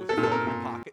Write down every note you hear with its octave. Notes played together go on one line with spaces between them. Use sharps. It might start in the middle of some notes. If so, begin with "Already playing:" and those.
Already playing: F#3
A4
A#2
A4
A#4
A#2